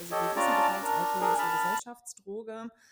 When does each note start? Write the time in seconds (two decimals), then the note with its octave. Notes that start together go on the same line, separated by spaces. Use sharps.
0.11 G4 A4 C#5 D#5
0.36 C#4 D4 F4 D5 A5 A#5
0.83 D4 A#4
1.21 D4 G#4 A#4
1.38 A5 B5 F6